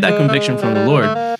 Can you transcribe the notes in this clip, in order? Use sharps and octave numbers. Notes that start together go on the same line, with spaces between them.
G#3
A3
G#3
G3
G3
G#3
A3
A#3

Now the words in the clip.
that conviction from the Lord,